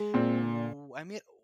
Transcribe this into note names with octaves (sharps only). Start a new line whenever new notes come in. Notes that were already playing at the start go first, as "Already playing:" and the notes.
Already playing: G#3
A#2 C4